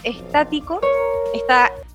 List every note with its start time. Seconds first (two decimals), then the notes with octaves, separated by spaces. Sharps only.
0.11 B1 F2
0.82 A#4 C#5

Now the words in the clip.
estático, está